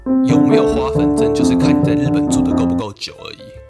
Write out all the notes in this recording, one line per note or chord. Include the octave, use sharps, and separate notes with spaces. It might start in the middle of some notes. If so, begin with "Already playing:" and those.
C4
D3
A3
A3
D3
A3
F2
D3
D3
D3
F2
F2